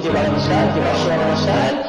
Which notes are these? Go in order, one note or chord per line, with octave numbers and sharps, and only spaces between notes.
G#1 F#2 C#3 G#3 D#4
G#1 F#2 C#3 G#3 D#4
F#2 D#3 G#3 B3
F#2 D#3 G#3 B3
B2 G#3 C#4